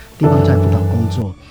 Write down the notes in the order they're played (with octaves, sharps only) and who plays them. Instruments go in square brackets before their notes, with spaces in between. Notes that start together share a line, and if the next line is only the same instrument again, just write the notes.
[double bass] F#2 [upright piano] E3 D4 A4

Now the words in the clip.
地方在辅导工作，